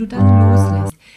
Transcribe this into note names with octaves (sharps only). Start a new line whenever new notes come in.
G2